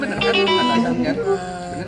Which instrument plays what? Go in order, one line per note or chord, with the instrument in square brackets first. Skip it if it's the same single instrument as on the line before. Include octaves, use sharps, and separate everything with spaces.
[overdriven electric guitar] G4 [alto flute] A#4
[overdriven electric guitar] F#4 [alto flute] G4
[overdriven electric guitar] E4 [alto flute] F#4
[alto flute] B3
A#3
B3
B3
C#4
A#4
G4